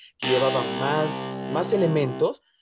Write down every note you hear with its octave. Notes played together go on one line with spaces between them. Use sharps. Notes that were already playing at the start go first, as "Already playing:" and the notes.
C2 C3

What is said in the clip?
que llevaba más, más elementos,